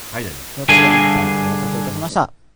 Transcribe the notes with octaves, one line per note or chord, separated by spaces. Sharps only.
G2 D3 D4 G#4 G#5